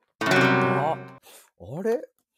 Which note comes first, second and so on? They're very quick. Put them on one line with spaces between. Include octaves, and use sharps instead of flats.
A2 F#2 F#3 C3 G3